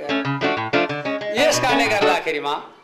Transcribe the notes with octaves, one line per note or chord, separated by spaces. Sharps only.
A3 C#4
C#3
F3 A3 D4 F#4
A2
F3 A3 D4 F4
D3
G#3 C#4
G#3
B3 D4
B2
A3 C#4
A2
G#3 D4 F#4 A4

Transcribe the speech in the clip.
गर्ने यस कारणले गर्दाखेरिमा